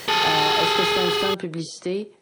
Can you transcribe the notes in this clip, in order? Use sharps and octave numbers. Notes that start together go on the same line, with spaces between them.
G#4 A4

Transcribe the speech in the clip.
Euh, Est-ce que c'était un stunt publicité?